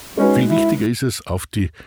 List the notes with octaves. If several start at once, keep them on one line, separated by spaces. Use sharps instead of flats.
G#3 C#4 D#4 F#4 B4
E4